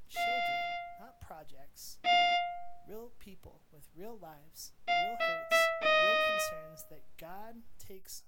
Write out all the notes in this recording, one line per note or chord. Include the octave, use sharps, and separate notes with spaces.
F5
F5
F5
E5
E5
D#5